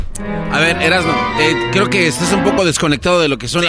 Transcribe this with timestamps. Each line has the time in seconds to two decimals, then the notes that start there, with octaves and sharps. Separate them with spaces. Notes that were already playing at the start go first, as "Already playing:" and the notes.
0.15 G#2 E3 G3 G#3
0.63 F2 F#3 F4
0.98 D2 A#2 G3 B3 C6 D6
1.30 A#2 F4 A#4 A#5 B6
1.64 B2
2.16 A#3 C4 C#4 E4 E5 A5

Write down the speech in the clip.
A ver, Erasno, eh, creo que estás un poco desconectado de lo que son Sí,